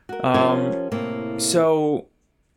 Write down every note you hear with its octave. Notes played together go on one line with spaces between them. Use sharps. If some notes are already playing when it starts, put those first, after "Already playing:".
F#4 A#4
F3 C#4 F4 G4 A#4 C#5
A2 C3 A#3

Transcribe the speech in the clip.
Um, so